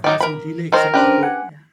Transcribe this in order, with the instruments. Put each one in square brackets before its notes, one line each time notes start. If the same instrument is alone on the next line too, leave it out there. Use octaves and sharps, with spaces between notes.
[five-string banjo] F#3 D#4 D5
A#4 B5
[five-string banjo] D#3 C5 [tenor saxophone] A#4
[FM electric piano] C#4 D4 C5 [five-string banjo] G4 B4
[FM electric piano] F#5 G#5